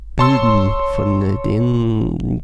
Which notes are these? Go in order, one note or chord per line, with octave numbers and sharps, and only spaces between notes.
C#5 A5 C6 E6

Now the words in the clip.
bilden von äh, den